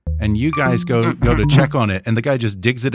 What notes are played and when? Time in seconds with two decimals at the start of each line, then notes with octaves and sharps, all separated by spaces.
0.07 D#2
0.53 D6
0.66 F3
1.23 A1
1.43 D3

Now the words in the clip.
and you guys go go to check on it and the guy just digs it